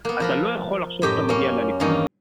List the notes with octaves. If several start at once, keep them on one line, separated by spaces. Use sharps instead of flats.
A#3 B3
F3 A#4 B4
F#2 A2 G4 D#5 G5
A#3 C#4
E2 G2 D#3 A#3 C#4 D#4